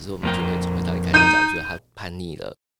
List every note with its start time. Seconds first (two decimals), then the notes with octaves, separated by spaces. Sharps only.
0.23 F2 A#3 G5
1.14 D#4 G6 D#7